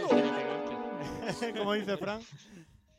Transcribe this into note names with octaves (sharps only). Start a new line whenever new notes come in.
A#3 B3 D4 G#4 B4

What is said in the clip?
Me gustaría pegarte, Como dice Fran.